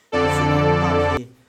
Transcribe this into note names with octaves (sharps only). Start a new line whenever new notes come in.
F2 D3 A4 D5